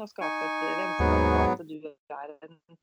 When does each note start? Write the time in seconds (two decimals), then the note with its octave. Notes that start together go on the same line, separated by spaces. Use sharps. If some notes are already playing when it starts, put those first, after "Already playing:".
0.21 D#4 G#5 C#6
0.99 D#2 G#2 F#3 B3